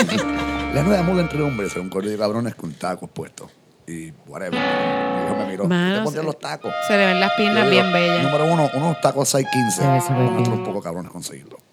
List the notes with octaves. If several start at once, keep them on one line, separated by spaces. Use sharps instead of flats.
C#2 A#3 D4 A4 A#4
B3 C#4
D#5 F5
G#5
F3
F#3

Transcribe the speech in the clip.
la nueva moda entre hombres era un correo de cabrones con tacos puestos. Y whatever. Yo como que mi hijo me miró. Mano, te se- los tacos. Se le ven las Yo piernas digo, bien bellas. Número uno, unos tacos 615 Se ve súper van a estar bien. un poco cabrones conseguirlo.